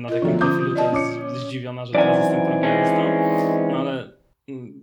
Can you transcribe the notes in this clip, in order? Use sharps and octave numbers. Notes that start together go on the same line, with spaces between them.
F4 A#4 D#5
D3 F3 F#3 A3 B3
D3 C#4 D6 D#6 G6
D5 D#5 A5
C#4 D6 C#7
F#2 E3 C4 D#4 D5 G#5
G#3 C#4